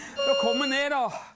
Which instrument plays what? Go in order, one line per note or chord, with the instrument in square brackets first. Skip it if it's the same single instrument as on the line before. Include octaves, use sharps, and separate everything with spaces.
[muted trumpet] C#5 [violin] F6